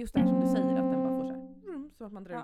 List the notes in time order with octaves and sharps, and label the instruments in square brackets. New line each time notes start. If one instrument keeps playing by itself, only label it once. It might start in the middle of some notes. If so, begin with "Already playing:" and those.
[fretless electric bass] F#3 A#3 C#4 [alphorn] C4